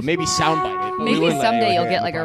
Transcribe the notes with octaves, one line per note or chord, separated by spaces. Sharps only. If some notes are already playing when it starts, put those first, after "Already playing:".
F#4
F5